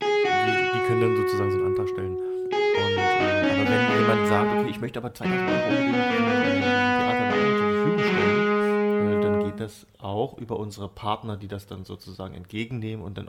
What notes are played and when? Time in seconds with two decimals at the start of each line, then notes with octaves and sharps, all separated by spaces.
0.02 G#4
0.25 F#4
0.47 F#4
2.53 G#4
2.75 A#4
2.98 F#4
3.20 D#4
3.43 C#4
3.66 B3
3.88 G#3
5.25 F#3
5.48 D#4
5.70 C#4
5.93 B3
6.10 A#3
6.27 B3
6.44 C#4
6.61 B3
7.30 G#3
7.98 G#3
8.08 F#3
8.18 G#3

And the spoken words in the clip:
die, die können dann sozusagen so einen Antrag stellen. Und, äh, aber wenn jemand sagt, okay, ich möchte aber 2000 Euro unbedingt diesen, äh, diesem Theater eine Angel zur Verfügung stellen, äh, dann geht das auch über unsere Partner, die das dann sozusagen entgegennehmen und dann